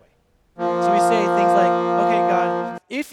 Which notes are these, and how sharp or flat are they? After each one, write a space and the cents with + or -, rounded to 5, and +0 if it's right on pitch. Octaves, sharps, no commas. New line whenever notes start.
F3 +0 A#3 +0